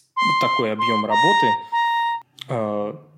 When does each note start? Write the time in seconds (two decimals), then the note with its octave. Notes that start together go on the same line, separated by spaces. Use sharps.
0.17 C6
0.79 C6
1.10 A#5
1.72 A#5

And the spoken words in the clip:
такой объем работы, э,